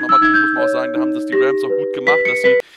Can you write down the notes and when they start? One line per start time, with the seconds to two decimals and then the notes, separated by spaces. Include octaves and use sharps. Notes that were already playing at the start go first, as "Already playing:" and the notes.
Already playing: D#4 G#6
0.09 E6
0.21 D#4 G#6
0.34 G6
0.58 C#5
0.96 D#4
1.32 G4 A#6
1.70 B4
2.06 B4 B6
2.25 C#7
2.44 B4 B6